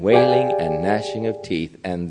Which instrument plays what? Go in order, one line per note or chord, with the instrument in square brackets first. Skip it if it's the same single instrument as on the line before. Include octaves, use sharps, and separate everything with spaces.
[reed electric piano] G4 G#4 D5 F5 G5 G#5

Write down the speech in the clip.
wailing and gnashing of teeth, and